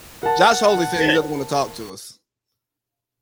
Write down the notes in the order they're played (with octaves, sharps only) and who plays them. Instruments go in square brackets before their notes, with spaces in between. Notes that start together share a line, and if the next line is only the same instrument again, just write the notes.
[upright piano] A#4 A5 [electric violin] F#5